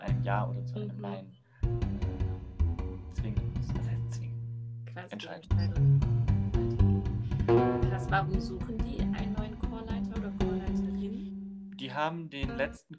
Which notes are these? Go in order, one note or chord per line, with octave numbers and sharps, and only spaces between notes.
B2
A#2
G2
F#2
F#2
E2
F#2
A#2
A#2
B2
B2
A#2
G2
C#3
A#2
G2
A#2
G2
A#2
B2
G2
A#2
B2
B2
D3
A#3
B3
A#3
G3
G3
A#3
B3
G3
G3
F#3
G3
B3
A#3